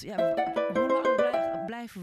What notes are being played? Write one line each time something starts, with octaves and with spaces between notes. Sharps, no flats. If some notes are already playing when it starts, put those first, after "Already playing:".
E4 C5 E5
D5 F#5
E4
B4 D5
E4 C5
C5
B4 C5
B4 D5
E4 E5 G5